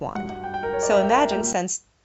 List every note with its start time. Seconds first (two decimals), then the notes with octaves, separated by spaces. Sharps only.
0.15 G2 F#3 F#5
0.29 F#5
0.44 G5
0.54 G5
0.63 A#4
0.73 C#5
0.83 D5
0.93 E5
1.02 G5
1.16 A#5
1.31 A#2 G3 G5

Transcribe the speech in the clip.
wand. So imagine, since